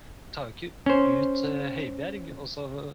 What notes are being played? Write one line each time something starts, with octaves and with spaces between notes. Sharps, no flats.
C#4 C5